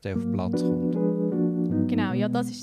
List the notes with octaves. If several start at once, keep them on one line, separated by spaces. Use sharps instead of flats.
G#2 F#3 A#3
F3 B3 D4 F#4 B4
F3 G#3 D4 G#4 B4
F3 A#3 D4 F#4
G#2 F#3 B3 D#4
B2 G#3 B3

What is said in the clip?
der auf Platz kommt. Genau, ja, das ist